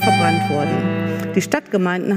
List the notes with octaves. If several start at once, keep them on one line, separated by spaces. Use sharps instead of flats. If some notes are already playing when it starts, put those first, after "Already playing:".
Already playing: A2 G3 G5
A2 E3 G3